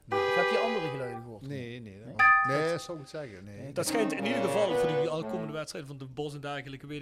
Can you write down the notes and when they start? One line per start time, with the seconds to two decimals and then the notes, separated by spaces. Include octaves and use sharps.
0.12 G4 G#4 B4
2.19 G5 D#6 G#6 A6
3.85 D#3 C4 C#4 D#4
4.17 A#2 C#3
4.67 A#2 B3 B4
5.19 A2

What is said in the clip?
Nee. Of heb je andere geluiden gehoord? Nee, nee, dat, was, nee, dat zou ik het zeggen. Nee. Dat schijnt in ieder geval voor die aankomende wedstrijden van de Bos en dergelijke weet